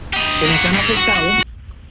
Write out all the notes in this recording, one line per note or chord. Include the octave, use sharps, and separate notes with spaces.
G4 D#5
A#3 F#4
G#2
F#4
F#4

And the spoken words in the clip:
que nos han afectado,